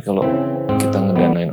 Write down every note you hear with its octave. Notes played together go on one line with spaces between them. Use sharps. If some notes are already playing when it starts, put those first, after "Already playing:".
C#3 E3 C4
G#2 C4
D#3 G3 B3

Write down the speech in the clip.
kalau kita ngedanain